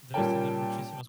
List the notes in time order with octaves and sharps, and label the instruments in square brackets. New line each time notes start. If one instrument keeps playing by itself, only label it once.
[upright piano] A#2 G3 A#3 C#4 G5 A5